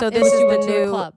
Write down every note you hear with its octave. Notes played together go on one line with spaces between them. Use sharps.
C#5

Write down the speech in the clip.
So it this was is you the new club.